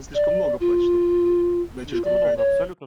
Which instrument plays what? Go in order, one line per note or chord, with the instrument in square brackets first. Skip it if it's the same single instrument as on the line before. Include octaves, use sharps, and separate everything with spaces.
[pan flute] D5
F4
F4
D5
C#5